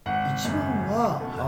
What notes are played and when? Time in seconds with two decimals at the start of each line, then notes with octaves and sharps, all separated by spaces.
0.06 G#1 F#5
0.45 F#2 C#3
0.82 F#1
1.20 B2 A3